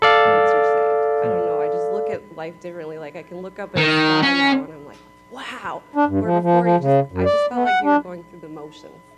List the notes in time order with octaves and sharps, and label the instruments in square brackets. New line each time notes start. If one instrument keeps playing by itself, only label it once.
[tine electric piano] A4 D5 F5
[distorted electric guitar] D#3
C#4
[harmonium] D4
G2
F3
F3
F3
C#3
F#2
D5
B3
F#5
D4